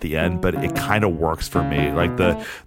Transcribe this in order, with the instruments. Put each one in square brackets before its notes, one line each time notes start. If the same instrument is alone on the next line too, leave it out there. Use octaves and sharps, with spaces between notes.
[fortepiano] F#3
C#3
E3
C#3
C#3
C#3
B2
A3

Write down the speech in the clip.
the end, but it kind of works for me. Like the